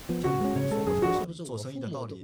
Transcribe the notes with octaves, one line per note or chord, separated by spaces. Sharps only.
F3 B3
C#3 F#4
G#3 C#4
C#3 C#5
G#3 C#4 A4
F#2 G#4
F3 B3 D4 F#4